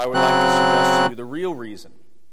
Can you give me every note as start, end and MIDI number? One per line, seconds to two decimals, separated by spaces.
0.14 1.06 49
0.14 1.06 54
0.14 1.06 60
0.14 1.06 90